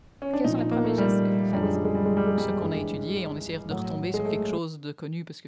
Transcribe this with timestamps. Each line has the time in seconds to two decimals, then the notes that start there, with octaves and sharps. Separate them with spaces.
0.22 C#4
0.33 D4
0.44 A#2 F3 D#4
0.58 D#4
0.71 A#3
0.84 A3
0.98 G3
1.53 F#2 D3 F3 G3
1.63 G#3
1.74 G3
1.85 G#3
1.95 G3
2.05 G#3
2.17 G3
2.27 G#3
2.38 G3
2.61 G2 E3 G#3
3.69 A2 F#3
4.14 G#3
4.25 A3